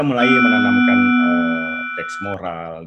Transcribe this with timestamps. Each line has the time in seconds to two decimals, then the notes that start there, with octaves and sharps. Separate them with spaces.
0.18 B3 E6 F#6 D7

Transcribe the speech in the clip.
mulai menanamkan uh, teks moral